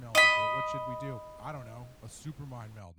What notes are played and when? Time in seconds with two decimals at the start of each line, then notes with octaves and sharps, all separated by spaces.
0.15 D#5 B5